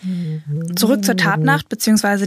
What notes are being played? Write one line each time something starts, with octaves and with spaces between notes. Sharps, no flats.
F#3
F3
D#3
D3
E3
F3
G3
G#3
G3
F#3
E3
D#3